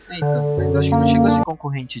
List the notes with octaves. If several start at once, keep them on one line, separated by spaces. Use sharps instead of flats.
D3
F#2
A#3
D4